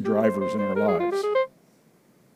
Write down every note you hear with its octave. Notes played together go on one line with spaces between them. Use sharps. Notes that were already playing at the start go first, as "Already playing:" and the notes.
G4
C5
C5
C5
A#4
G#4
F4
G4
G#4
C5